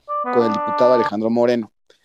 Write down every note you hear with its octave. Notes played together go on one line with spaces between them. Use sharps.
D5
B3
D4